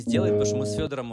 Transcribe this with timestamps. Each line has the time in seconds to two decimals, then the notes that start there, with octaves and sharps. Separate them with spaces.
0.07 A#2
0.14 G#2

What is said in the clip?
сделает, потому что мы с Федором